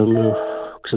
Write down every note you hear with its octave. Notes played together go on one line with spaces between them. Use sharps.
E4 A4 D#5 E5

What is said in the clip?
on, se